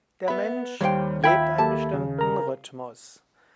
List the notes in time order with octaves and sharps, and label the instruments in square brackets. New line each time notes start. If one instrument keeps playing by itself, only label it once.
[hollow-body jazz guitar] B3 B5 [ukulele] E5
[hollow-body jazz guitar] D#2 C5 [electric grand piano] G3 [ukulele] C#5 G5
[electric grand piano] F4 F5 [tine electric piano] E5 B5 G#6 [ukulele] G5
[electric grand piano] A#3 G4 A4 [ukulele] A5
[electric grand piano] C#3
[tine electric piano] A#4 A#5